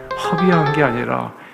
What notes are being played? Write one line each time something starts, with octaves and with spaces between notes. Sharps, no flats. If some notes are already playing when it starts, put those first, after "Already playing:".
Already playing: C3
F2 C5
G#4
F3 G4
G#4
C4 A4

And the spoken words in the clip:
허비한 게 아니라